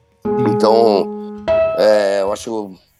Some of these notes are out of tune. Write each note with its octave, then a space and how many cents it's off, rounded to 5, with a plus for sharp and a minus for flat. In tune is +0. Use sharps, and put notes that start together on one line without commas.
G#3 +10
E5 -25